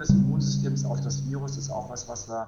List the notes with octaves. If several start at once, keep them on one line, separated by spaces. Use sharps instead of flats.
C#3 G3